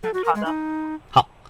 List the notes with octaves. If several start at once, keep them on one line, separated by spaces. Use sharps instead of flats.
A4
F#4
A#4
G#3
D#4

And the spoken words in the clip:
嗯，好的。好，